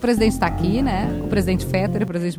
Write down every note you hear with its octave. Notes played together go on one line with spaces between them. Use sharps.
F1 C4
F1
E3
F1
F2 D3
F1
C3
F3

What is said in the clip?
presidente está aqui, né? O presidente Fetter, o presidente